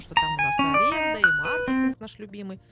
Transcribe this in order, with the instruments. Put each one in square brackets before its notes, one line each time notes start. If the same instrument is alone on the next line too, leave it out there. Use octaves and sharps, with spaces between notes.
[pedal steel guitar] A#5
G#5
C#4
D5
D#4
F#6
B4
C4